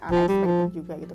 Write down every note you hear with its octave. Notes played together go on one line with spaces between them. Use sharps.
F3
G3
F3